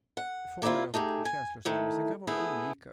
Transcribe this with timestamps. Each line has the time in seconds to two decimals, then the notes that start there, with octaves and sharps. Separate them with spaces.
0.17 F#5
0.62 G3 A#3 C4 D4 E4 F4
0.94 A3 D#4 G4 G#4
1.25 G#5
1.65 D#3 A3 E4
2.27 A3 B3 E4 G#4